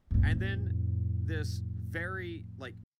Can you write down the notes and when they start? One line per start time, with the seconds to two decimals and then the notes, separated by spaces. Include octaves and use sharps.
0.11 F2 A2